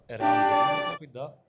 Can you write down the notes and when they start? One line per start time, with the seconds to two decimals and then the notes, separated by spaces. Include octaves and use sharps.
0.21 D4 G4
0.51 D5